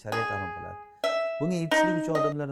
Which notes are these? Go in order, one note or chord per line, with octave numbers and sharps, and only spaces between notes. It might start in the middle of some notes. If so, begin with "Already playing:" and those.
G#4
E5
D#4
D#5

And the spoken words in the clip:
shariat harom qiladi bunga yetishlik uchun odamlar